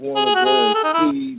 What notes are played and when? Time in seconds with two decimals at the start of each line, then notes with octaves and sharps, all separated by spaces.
0.16 G#4
0.26 G#4
0.35 F#4
0.46 G#4
0.75 A4
0.84 D#4
0.94 E4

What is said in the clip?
want to go and see